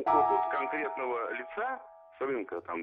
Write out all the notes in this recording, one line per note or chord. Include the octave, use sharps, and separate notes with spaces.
E5 F#5 G#5 A#5 D6 E6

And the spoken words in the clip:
уход от конкретного лица с рынка, там